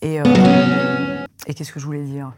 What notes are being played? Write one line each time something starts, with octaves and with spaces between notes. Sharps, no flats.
B3
F#3
C#4